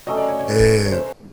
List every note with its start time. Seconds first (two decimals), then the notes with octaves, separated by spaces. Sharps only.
0.07 F#3 A3 C#4 D#5
0.17 D5
0.28 C#5
0.39 C#5
0.49 B4
0.86 C#5
0.92 C5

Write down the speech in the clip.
eh,